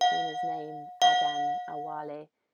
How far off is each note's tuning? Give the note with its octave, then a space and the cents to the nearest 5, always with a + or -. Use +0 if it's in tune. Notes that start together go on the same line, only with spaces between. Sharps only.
F#5 -45
F#5 -45